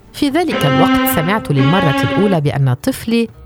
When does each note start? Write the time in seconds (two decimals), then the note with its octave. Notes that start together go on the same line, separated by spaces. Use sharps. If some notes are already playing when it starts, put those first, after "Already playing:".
0.52 C4
1.58 C#4